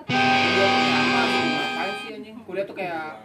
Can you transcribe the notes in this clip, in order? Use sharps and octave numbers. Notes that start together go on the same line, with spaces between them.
B3 G4 G#4 G5